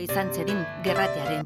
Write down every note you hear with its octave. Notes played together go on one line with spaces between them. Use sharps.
C3 D5
E3 A3
C3 D5
E5
D5
E3 F5